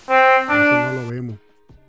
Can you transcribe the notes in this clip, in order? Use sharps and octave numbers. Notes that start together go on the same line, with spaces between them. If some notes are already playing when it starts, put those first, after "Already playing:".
C4
D4